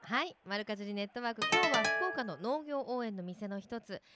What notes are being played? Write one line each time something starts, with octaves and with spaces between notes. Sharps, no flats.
D#5
A4
E5
D5
G#5